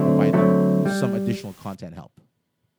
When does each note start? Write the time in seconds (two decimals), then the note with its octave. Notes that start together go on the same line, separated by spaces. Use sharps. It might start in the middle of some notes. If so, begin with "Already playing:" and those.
Already playing: D3 F#3 A3 C4
0.33 D3 F#3 A3 C4
0.86 G3